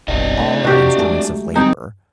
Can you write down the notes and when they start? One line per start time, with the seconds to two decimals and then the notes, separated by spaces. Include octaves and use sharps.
0.08 F#1 B1 G2 D4 D#5
0.39 A3
0.65 C3 F#4 G4
0.98 F#3 G#3 A3
1.56 D#3 G3 G#3 C4 D#4